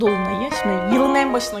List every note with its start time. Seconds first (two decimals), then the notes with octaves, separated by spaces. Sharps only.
0.07 D5 G5 C6
0.52 D#4 C5 F#5
0.91 F4 G#4 G5 C6 C#6
1.29 D#5